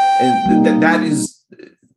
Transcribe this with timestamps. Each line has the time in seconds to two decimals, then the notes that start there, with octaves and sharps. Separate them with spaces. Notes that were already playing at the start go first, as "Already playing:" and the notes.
Already playing: G5
0.46 G3 A#3 D#4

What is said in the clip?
And that that is